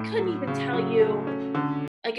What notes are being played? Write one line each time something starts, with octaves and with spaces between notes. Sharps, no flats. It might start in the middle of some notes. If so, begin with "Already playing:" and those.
Already playing: A2
F#3
C#3
F#3
A3
C#4
D3